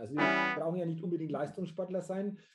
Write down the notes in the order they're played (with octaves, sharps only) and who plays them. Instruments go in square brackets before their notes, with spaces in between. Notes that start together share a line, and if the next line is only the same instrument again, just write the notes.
[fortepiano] E3 G3 C#4 E4 [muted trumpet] B3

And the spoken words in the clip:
Also wir brauchen ja nicht unbedingt Leistungssportler sein.